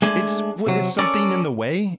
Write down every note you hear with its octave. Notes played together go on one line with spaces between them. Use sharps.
G#3 A3 D4 G#5
C3 F#3
C#4 A4 A#4 D5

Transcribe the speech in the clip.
It's what is something in the way?